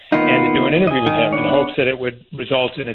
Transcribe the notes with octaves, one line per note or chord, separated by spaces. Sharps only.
D#3 A#3 B3 D#4 F4
D#5 G#5
D#3
B3 D4 C#5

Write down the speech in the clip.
and to do an interview with him in hopes that it would result in a